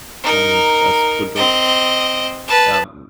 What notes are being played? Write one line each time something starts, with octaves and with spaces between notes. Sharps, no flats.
D#4 A#4
C4 D#5
B4 A5